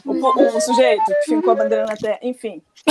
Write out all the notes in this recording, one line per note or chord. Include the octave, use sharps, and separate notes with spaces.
E4
C6
C#5
D#5
A#5
D#5
A5
D5
D#4
F#4
C#5
C#5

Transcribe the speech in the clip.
O, o- o sujeito que fincou a bandeira na terra, enfim.